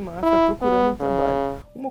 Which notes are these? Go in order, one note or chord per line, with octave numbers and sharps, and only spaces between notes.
E4
B3
C#3